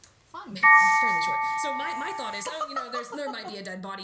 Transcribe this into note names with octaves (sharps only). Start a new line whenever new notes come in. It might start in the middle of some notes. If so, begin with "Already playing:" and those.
A5 D6 A#6 C#7